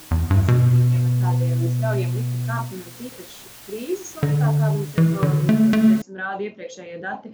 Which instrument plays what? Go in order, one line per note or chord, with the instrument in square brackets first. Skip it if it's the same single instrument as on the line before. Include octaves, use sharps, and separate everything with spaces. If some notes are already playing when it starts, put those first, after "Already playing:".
[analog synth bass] E2
G2
B2
D3
E3
D3
A3
A3